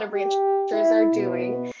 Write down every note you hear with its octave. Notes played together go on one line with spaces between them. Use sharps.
G4
E4
B2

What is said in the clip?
of ranchers are doing.